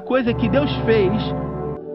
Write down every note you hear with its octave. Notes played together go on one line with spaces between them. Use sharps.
C#2 B2 D3 E3 C4